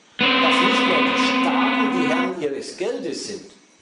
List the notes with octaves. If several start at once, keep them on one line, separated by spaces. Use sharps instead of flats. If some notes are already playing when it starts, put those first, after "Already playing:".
B3 C4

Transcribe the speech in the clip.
dass nicht mehr die Staaten die Herren ihres Geldes sind,